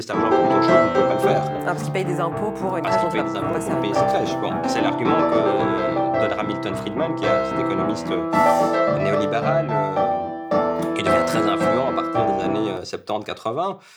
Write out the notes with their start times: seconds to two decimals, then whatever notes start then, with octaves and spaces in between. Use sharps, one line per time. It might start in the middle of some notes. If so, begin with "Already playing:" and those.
0.13 E2 E4 A4
0.31 G4 C5
0.40 C3 E3
0.50 E4 A4
0.68 E2 C5 E5
0.95 C3 E3 G4 C5
1.22 D2 G4 C5
1.51 D3
1.77 D2
2.05 D3
2.32 C2
2.60 C3 E3
2.87 C2 E5 A5
3.14 C3 E3
3.42 C2
3.68 C3 E3
3.95 C2 D5 G5
4.23 C3 E3
4.50 E2
4.64 C4
4.77 C3 E3 D4
5.05 E2 E4 A4
5.19 A4 D5
5.32 C3 E3 A4 D5
5.46 G4 C5
5.59 C2 E4 A4
5.77 C5 E5
5.87 C3 E3
5.96 D5 G5
6.14 C2 C5 E5
6.42 C3 E3
6.69 C2
6.96 C3 E3
7.23 C2 C5 E5
7.51 C3 E3
7.78 E2
8.05 E3
8.33 E2 E5 A5
8.46 D5 G5
8.59 E3 A4 D5
8.73 C5 E5
8.87 D2 D5
9.00 E5
9.12 D3 A4 D5
9.42 D2 C5 E5
9.69 D3 E5 A5
9.96 E2 D5 G5
10.24 E3
10.51 E2 A4 D5
10.79 E3
11.06 E2 C5 E5
11.33 E3
11.60 E2 C5 E5
11.88 E3
12.14 C2 D5 G5
12.42 C3 E3